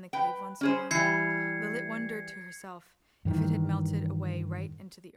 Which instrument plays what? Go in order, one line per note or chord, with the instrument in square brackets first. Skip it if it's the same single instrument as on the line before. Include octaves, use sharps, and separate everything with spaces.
[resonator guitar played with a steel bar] B4 G5
C#4 G#4 C5
[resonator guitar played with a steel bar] E3 G3 [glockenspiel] G#6 C7 C#7
[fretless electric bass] G2 D#3 E3